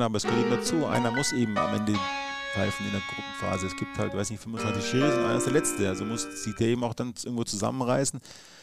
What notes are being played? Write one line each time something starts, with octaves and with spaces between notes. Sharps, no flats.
G#3 F#4 G4 A4 A#4
B3
A#3 F#5 A#5
F#6 B6
D5 D#5 F#5 B5 D6 D#6
C#4 C#5
G3 A#3 E6 D#7
G6 D7
F4 C5 D5
D4 G4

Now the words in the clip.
Aber es gehört eben dazu. Einer muss eben am Ende pfeifen in der Gruppenphase. Es gibt halt, weiß nicht, 25 Schiris und einer ist der Letzte. Also muss sich der eben auch dann irgendwo zusammenreißen.